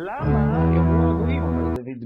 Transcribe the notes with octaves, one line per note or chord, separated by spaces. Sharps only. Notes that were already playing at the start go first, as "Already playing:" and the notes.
D2 D3
E2 E3
E2 E3